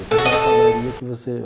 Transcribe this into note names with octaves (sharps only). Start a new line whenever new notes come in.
A4
F#4
D#5
A4